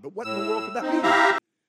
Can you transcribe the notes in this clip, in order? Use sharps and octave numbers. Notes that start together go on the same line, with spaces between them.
A2 E6
C4 D#4
E4 G4 E5 F5 A#5